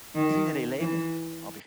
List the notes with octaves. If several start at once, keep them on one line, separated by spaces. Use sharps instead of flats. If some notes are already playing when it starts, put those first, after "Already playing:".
D#3
E3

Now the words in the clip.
Innere Lähmung habe ich